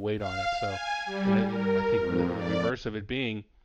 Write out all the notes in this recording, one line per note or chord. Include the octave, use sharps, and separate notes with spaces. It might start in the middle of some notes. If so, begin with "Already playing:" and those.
F5
G#5
G3
A#4
F2
D5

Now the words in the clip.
wait on it. So and you know, I think the, the reverse of it being